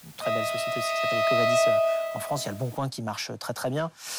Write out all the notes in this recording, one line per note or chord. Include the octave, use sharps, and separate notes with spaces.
D#5 E5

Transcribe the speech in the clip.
très belle société aussi qui s'appelle Ecovadis euh, en France. Il y a le Bon Coin qui marche très très bien.